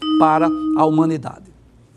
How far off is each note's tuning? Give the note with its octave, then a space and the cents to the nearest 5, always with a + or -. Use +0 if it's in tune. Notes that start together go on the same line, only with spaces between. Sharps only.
D#4 +0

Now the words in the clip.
para a humanidade.